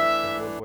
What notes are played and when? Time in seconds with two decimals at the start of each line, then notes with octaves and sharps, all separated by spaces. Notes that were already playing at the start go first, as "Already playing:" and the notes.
Already playing: E3 A3 D4 E5